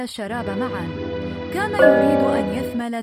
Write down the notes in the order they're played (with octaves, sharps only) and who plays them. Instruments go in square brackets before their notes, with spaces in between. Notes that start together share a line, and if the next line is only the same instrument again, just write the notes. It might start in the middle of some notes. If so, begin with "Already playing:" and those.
[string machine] E2 G2 B4
[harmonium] G3 C#4 [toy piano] C5 D#5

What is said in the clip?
الشراب معا. كان يريد أن يثمل